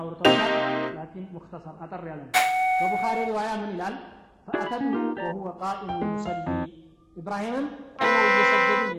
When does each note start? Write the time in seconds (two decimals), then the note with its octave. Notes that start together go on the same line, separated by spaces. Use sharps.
0.25 C3 A#3 C4 D#4 G4 F7
2.34 F#5
4.54 E4 F#4 G#4 D5
4.66 B5
4.81 C#4
4.93 D#4 F4 G4
5.17 G4 D5 A#5
5.89 G5
6.02 G#3
6.26 F5
6.46 F2
8.01 C4 B4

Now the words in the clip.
አውርተውታል ላኪን ሙክተሰር አጠር ያለ ነው በቡኻሪ ሪዋያ ምን ይላል ፈአተትሁ ወሁወ ቃኢሙ ዩሰሊ ኢብራሂምም ቆመው እየሰገዱ ነው